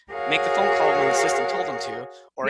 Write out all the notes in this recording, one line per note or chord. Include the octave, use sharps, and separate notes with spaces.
F#4 G#4 A#4 C#5 F5 F#5